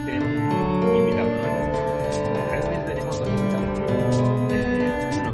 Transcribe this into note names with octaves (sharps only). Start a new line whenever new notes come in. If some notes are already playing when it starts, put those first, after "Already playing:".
Already playing: D4
D3
F#3
A#3
D4
D2
D3
G3
D2
D2
D3
G3
D2
B2
G#3
B3
D4
B2